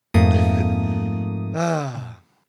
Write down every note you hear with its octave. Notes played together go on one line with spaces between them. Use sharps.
F2 G#2 A3 A#3 D#6